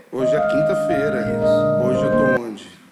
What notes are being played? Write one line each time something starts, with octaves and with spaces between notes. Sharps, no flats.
D#3 D#5
G#3 F5
D#3 D#5
D4
A#2 F5
G#3
A#2 A#4
D4 D#5
D3
G3
D4 C5
A#3 C5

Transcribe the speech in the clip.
Hoje é quinta-feira. Isso. Hoje eu tô onde?